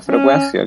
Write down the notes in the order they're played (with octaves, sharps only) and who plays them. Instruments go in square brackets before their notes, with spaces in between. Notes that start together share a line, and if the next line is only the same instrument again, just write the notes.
[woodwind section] C#4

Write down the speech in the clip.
frecuencia